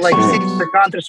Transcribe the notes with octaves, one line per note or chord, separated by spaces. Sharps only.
F#3 G3 B3 C#6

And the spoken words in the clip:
like the countries